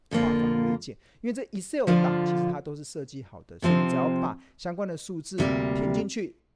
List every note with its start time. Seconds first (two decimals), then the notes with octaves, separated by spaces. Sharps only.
0.11 F2 D3 A#3 F4
1.87 D3 F3 D4 F4
3.62 C3 F3 C4
5.38 D2 C3 G3 A#3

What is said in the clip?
化繁为简，因为这 Excel 档其实它都是设计好的，所以你只要把相关的数字填进去，